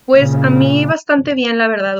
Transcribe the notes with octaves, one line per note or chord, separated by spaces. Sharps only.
A#2 C#3